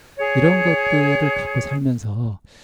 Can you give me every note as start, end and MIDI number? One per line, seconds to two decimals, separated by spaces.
0.17 1.75 68
0.17 1.75 73